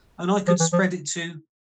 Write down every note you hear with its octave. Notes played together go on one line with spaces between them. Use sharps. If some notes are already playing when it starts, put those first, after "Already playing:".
F3
E3
F3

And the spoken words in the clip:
and I could spread it to